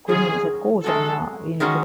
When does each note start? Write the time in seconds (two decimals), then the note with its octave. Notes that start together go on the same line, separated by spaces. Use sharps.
0.09 F#2 D#3 G#3 C#4 F#4 G#4
0.84 F#2 D#3 G#3 C#4 F#4 A4
1.60 D#3 G#3 C#4 F#4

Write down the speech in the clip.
kui inimesed koos on ja inimesed